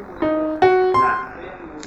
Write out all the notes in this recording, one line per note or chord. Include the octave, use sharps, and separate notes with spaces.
D#4
F#4
C6